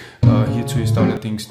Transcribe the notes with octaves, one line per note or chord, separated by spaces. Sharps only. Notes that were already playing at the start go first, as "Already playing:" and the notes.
A#2 A#3 B3 C#4
C#3
A2
F3 F#3 G#3 C4